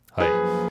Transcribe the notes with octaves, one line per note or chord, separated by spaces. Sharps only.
F#2 F3 A#3 G#4 B4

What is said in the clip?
はい。